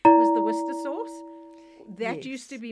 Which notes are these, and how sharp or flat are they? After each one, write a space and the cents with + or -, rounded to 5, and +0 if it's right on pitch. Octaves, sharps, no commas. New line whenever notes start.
E4 +0 D5 -30 A#5 +0